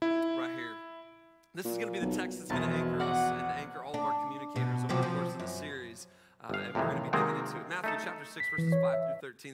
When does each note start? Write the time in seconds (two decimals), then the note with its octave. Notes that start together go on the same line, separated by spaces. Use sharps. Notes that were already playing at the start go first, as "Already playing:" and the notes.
0.02 E4
1.65 A#2
2.01 B1
2.50 A#1 E2 B2 A5
3.00 F#4 D5 F#5
3.94 D4
4.56 B2
4.89 C3 F3 F#3
5.03 F3
5.40 F#2
6.50 G1 F5
6.75 F2 A2 C3 D#3 E3
7.13 C3 D#3 F#3 G#3 A#3 C4
7.84 A3 D#4 A4
8.40 B6
8.58 E3
8.72 C#5
8.93 E5